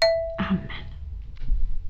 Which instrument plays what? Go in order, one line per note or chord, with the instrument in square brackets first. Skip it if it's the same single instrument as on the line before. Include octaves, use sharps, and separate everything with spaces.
[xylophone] E5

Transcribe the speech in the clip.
Amen.